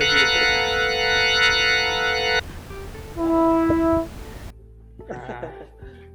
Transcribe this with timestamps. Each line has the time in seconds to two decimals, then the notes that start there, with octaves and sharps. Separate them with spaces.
0.01 A4 B4 F5 F#5 A#5 F#6
3.18 E4